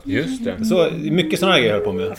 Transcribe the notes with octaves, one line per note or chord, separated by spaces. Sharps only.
C#4
C4
A#3
A3
A4
E3
G#3
D#4
F4
E3
G#4
A4